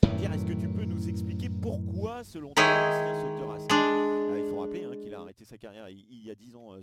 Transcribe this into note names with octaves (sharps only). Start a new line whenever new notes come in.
F#2 A2 D#3 E3
D#3 G#3 D#4 E4 C#5 D#5
G#3 D4